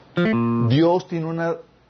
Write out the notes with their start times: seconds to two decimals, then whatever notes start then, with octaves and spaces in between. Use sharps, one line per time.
0.17 F3
0.25 A3
0.33 A#2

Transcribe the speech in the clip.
Dios tiene una